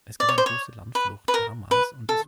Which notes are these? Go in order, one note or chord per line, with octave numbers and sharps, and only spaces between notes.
D5
C#5
C5
C#5
B4
B4
A#4
B4
A4